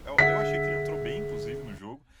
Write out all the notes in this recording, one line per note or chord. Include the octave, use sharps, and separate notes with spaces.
D3 G#4 E5 F#5 B6